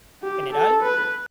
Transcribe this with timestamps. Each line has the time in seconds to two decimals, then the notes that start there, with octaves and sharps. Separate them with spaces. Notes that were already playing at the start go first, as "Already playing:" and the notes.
0.23 G4
0.53 A4
0.82 B4